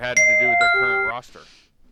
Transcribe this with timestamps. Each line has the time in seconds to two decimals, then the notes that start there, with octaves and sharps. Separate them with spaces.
0.17 D#5 C7
0.45 F5
0.61 F6
0.74 G4